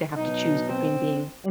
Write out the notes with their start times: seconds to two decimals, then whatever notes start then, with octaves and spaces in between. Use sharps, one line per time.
0.17 B2 F#3 D#4
0.69 C4